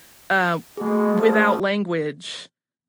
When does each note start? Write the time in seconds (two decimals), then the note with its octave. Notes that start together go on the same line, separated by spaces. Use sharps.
0.77 B2 G#3 A3 G#4
1.13 A#1 F3